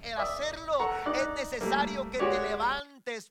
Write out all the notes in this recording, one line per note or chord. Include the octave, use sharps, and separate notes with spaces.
D5 E5 D#6
A4 F#5 A#5 C#6
D#4 D5 F#6
G3 A3 A#3
G#3 F#4 G4 C#5 D5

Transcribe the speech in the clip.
el hacerlo es necesario que te levantes